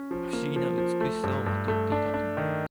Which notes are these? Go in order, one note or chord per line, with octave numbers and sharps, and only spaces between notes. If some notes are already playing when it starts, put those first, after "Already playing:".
Already playing: C#4
F3
A#3
F3
F3
A3
G2
G2
A3
D4
D4
D#3